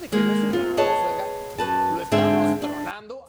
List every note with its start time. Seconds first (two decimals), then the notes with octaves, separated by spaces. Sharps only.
0.12 D#3 G#3 A#3
0.50 B3 F4
0.77 G#4 B4 C#5 D#5 F#5 A5
1.58 F#2 B4 A5
2.12 G#2 D3 G#3 C4 D4 E5
2.62 D4